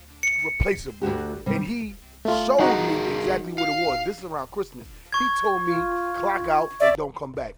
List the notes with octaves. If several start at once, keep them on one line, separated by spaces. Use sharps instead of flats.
C#7
D2 A#2 F#4 G4
C3 G3
A3 F4
G3 D#4 F#4 G#4 A#4
F5
C#6 G#6
F4
D5 E5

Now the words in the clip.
replaceable. And he showed me exactly what it was. This is around Christmas. He told me clock out and don't come back.